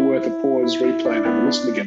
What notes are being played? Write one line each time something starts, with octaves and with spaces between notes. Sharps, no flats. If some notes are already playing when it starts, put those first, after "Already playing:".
Already playing: E4
E4
E4
D4
B3
D4